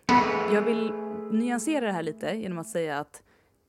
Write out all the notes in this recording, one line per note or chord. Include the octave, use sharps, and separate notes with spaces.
A3 B3 G#4 B4